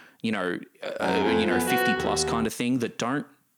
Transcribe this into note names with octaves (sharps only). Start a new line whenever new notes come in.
F#2
F2
B3
F#4
D#2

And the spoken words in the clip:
you know, uh, you know, fifty plus kind of thing that don't